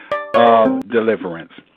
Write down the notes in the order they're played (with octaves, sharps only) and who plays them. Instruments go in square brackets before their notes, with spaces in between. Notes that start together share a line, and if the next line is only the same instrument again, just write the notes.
[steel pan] D5
C#5
A#4
C4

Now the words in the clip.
of deliverance.